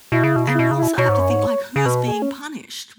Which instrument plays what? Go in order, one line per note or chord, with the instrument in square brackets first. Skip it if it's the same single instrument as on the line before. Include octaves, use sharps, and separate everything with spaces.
[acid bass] B2 [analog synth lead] E4
[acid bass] C#3
B2
C#3
[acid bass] B2 [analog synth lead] E4
[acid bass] C#3
[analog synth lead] E4
[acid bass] B2
[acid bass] B2 [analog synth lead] C#5
[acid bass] G#2
F#2
G#2
[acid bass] C#3 [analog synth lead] G#4
[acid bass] B2 [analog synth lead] B4
[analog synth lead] G#4
C#4